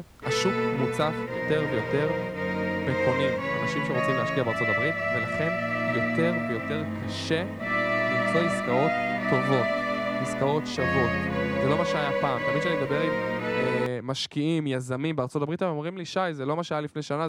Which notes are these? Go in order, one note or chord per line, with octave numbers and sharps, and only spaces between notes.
B2 G3 A#3 A4 B4
A4 B4
E2 B2 F#3 B3 D#4 A#4 C5
F#2 D3 F#3 A#3 D#4 A#4 C5
A#4 C5
C#3 E3 A3 C#4 B4 C#5
C#5 D#5
G#2 F3 A#3 D5 E5
D5 E5
A#2 F3 A#3 D#4
G2 E3 A3 C4 D#4
A#2 G3 B3 D#4 D5 E5
B2 G3 B3 D#4 D#5 F5
D5 E5
B2 G#3 B3 D4
F2 C#3 F3 G#3 C#5 D#5
B4 C#5
D#3 G3 B3 D4
B4 C#5
A#2 F#3 A#3 D#4 A#4 C5
A4 B4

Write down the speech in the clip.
השוק מוצף יותר ויותר בקונים, אנשים שרוצים להשקיע בארצות הברית, ולכן יותר ויותר קשה למצוא עסקאות טובות, עסקאות שוות. זה לא מה שהיה פעם. תמיד כשאני מדבר עם אה, משקיעים, יזמים בארצות הברית, הם אומרים לי, שי, זה לא מה שהיה לפני שנה,